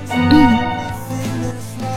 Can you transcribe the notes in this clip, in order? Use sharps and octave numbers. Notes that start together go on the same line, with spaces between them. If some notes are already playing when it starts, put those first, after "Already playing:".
F#2 E3 B3 F#5 A#5